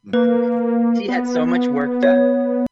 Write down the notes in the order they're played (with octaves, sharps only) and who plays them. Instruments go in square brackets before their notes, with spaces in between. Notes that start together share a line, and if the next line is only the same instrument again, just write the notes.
[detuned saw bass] A#3 [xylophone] B4
[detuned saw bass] B3
[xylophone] C#5